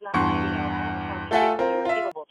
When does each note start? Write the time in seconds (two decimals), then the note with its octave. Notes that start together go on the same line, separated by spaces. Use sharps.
0.14 E2 G2 C6 C#6
1.31 A3 F4 A4 E5 F#5 G#5
1.59 C4 F4 A#4
1.85 F4 E5